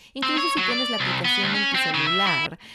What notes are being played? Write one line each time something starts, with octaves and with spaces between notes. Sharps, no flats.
C4
C#5
F#3
D5
C2
B3
D2
C#4
C4
C#3
E5
E4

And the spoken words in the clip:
Incluso si pones la aplicación en tu celular,